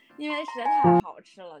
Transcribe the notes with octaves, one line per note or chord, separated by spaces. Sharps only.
C6
A#5
G#5
F3